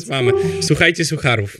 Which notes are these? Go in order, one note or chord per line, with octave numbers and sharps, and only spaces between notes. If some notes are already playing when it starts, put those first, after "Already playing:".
F#4
F#2 G4
E3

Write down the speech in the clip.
was mamy. Słuchajcie sucharów.